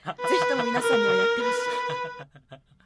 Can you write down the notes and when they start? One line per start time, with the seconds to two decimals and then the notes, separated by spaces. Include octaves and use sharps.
0.21 B4
0.82 A#4
1.43 B4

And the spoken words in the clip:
ぜひとも皆さんにはやってほしい。は